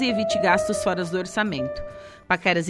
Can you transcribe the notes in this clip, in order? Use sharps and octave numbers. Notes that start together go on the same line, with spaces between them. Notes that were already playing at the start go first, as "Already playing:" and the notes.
Already playing: F5
E5
D#5
D#5
D5
D5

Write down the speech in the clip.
e evite gastos fora do orçamento. Paqueras